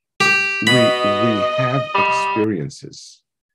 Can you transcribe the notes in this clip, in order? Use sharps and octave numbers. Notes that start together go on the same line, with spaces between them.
G4
B2 D#5 B5
G3